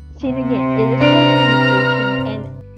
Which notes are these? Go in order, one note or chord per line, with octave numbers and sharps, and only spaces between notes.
C3
D4 B4 A#5 F6 D7